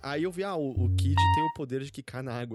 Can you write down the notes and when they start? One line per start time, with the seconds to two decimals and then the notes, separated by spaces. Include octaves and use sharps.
0.76 F#2
1.17 A#5